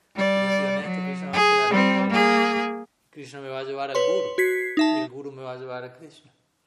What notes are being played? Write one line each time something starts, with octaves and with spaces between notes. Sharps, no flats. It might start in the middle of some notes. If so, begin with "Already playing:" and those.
G3 D5
F#3
G#4
G3 C4
A#3 G#4
B4 C#5 C6
F#4 G#6 B6 C7
D#4 E5 A5